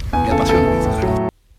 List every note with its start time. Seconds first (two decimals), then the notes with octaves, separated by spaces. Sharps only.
0.13 E2 G#5
0.31 C#3 E3 A3 A4
0.49 E2 A4
0.67 C#3 E3 A3
0.85 A2
1.02 F#3
1.08 A3